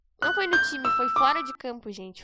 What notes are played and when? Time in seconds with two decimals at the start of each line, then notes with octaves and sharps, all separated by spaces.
0.22 F#6
0.53 G6
0.85 E6
1.16 D6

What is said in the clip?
não foi no time, foi fora de campo, gente.